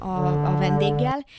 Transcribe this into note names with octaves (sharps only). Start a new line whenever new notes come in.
D3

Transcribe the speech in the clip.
a, a vendéggel,